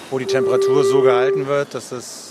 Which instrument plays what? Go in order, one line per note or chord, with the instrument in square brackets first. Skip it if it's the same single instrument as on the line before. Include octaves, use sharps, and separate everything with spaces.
[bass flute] G4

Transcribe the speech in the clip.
wo die Temperatur so gehalten wird, dass es...